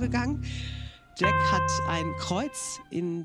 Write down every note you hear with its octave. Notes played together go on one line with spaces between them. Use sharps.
C#2 G#2 B3
F2 D#3 C5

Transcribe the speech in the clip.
gegangen. Jack hat ein Kreuz in